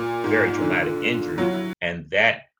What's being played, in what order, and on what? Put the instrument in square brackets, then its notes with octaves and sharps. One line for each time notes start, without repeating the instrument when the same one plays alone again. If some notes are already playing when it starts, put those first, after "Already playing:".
Already playing: [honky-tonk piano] A#2 [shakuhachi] F4
[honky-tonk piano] G#2
D3
[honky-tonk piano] F#3 [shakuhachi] F4
[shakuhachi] E4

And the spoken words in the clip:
very traumatic injury, and that